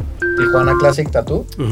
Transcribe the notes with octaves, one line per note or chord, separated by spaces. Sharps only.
F4 G6
F4 F6
F4 D6
F4 C6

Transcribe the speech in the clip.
Tijuana Classic Tattoo.